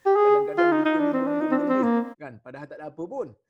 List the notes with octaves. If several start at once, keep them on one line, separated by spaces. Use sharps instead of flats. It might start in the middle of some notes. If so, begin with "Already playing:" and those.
G4
G#4
F4
D#4
D#4
D4
C4
D4
D#4
C4
D4
C4
A#3